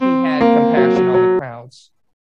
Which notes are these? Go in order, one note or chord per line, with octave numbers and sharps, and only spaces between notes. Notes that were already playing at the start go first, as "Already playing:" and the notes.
Already playing: C4
A#3
F#3
F#3
F#3